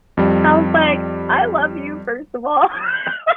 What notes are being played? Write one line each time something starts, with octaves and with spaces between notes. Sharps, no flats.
F2 G3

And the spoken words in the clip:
I was like, I love you, first of all.